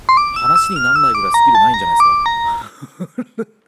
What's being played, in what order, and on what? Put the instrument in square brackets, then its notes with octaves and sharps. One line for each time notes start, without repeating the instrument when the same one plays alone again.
[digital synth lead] C6
D6
E6
E6
F6
E6
D6
A#5
A5
A#5
D6
A#5